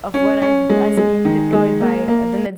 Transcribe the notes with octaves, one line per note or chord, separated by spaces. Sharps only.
C#4
C#4
G#3
G#3
D#3
G#3
A#3
A#3